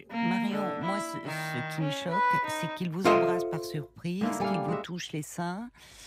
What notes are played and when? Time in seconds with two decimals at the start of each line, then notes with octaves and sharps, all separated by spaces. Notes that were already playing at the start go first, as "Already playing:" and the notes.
0.11 A#3
0.51 D3
0.83 E4
1.25 D#3
1.81 C#4
2.10 B4
2.45 D#4
3.05 F4 A4 C5 D#5 E5
4.21 D3 G#3 A#3 D#4 E4
4.40 G3 A4 F5 G5 G#5
4.68 G#3 F#4 E5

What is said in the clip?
Marion, moi, ce, ce qui me choque, c'est qu'il vous embrasse par surprise, qu'il vous touche les seins,